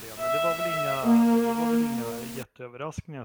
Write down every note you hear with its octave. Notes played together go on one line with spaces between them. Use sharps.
E5
A#3